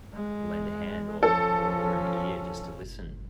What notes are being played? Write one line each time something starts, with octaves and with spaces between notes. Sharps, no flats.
G#3
F3 C#4 A4